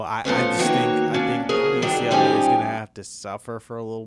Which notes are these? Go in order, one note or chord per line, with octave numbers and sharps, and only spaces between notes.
F3 A3 B3 C#4
D#3 A#3 F#4 C#5
A#3 C#4 D4
F3 F#3 G#4 A#4
D3 D#3 F#3 G3 D4
F3 G3 C#4 D#4 G4 G#5